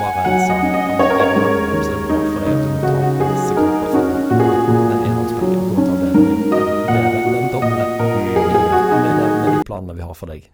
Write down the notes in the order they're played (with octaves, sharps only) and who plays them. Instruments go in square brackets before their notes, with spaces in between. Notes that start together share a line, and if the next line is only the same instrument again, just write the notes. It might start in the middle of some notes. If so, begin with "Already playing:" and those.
Already playing: [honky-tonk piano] F#5 G#5
[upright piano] F#3 [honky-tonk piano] F#5
[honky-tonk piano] D#5
[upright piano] C#4
[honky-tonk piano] D#5
[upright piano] C#4 [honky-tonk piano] C#5
[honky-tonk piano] A#4
C#5
[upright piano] G#3
D#2
[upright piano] G#3 [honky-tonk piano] D#4
[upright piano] C#3 [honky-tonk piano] D#4
[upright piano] C#3 [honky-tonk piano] F#4
[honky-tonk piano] F#4
[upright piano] F#3 [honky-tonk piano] G#4
[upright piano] D#4 [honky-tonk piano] A#4
[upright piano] C#4 [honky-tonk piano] F#4
[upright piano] A#2 [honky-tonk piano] F#4
[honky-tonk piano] G#4
F#4
[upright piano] A#2
A#2
F#3
C#4
[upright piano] G#2 [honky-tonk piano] A#4
[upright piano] F#4 [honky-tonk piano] D#5
[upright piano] A#2 [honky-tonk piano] F#5
[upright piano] F#4
[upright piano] A#2 [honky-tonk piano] D#5
[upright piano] A#2 [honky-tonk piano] A#4
[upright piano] F#3 [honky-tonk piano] G#4
[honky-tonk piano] G#4
[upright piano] F#3 [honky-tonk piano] F#4
[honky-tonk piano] D#4
[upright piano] D#3
[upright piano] D#3 [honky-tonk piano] G#4